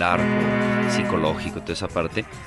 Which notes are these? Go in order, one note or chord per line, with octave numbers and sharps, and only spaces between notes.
B2 G#3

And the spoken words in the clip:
arco psicológico, toda esa parte,